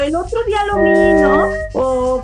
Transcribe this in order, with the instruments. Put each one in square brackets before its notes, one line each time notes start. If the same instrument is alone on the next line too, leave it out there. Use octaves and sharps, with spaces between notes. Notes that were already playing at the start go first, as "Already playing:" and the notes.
[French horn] G3 [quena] D#5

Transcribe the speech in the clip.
el otro día lo vi, ¿no? O